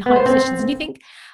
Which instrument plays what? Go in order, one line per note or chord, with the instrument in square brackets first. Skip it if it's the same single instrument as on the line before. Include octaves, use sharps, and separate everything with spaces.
[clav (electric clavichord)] B3
C5
C4